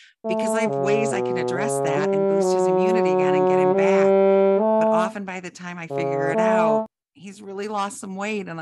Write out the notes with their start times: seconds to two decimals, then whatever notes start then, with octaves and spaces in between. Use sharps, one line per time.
0.25 A3
0.68 C#3
1.11 B2
1.56 C#3
1.99 G3
2.43 F#3
3.73 G3
4.60 A3
5.91 C#3
6.34 A3